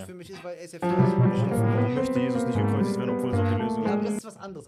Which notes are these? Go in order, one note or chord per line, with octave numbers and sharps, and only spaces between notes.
F3
F#3
C3 G3
B2
G3
A#2
A#3
A2
B3
C4
B3
A#3
G#2 G#3
G3
B3
G2 A#3
A3
G#3